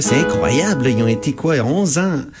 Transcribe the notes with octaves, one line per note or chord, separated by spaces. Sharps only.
G#2 A3 G#4 B4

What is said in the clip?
C'est incroyable. là. Ils ont été, quoi, 11 ans